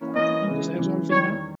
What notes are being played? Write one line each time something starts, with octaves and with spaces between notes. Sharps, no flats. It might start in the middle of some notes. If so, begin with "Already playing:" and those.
Already playing: E3 A#3 C#4
E3 A#3 C#4 D#5
C#3 E3 G#3
C#3 E3 G#3
E2 D#3 G3 C#5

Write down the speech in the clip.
pasta, ¿no? Entonces eso al final